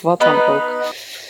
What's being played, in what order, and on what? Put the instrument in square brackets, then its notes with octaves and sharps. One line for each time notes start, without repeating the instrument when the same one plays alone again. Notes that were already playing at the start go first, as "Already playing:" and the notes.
[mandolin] B3 D#4 B4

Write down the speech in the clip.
wat dan ook.